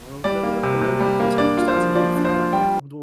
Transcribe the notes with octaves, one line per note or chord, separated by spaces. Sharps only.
G3 D5
A#3
C3
C3
G3
A#3
D4 D5
F4
C5
F3
F3 D5
D4
C5
F4
G3 G5